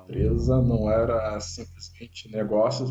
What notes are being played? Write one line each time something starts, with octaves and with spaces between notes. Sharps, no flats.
F1 C#2